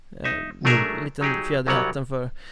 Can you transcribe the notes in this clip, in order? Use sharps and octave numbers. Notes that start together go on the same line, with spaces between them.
D#4 E5
F#3 A3 D4 G#4 A#4 E5
F#3 D#4 G4 G#4
C2 F#3 G3 C#5 F#5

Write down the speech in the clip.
Um, mm. Liten fjäder i hatten för